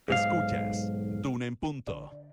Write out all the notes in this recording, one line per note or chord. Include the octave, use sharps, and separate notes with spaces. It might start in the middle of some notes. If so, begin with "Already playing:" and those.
B1 G#2 F5